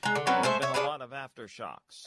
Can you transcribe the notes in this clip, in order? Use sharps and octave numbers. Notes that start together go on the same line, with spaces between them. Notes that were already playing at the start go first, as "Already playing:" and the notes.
G#3 A#5
D3
F#3 C4 C#4 B4
G#3 A3 C5 E5
C#5 E5
C#4 D4 G#4 B4